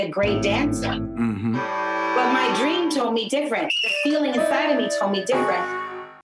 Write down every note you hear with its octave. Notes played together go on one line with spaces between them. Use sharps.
G#1 A2
A2 G3
D5
D#4 E4
G#1 F#4 G#4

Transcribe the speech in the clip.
a great dancer. Mm-hmm. But my dream told me different. The feeling inside of me told me different.